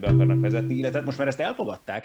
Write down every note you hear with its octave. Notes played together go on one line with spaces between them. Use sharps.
C3 E4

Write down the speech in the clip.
be akarnak vezetni, illetve most már ezt elfogadták,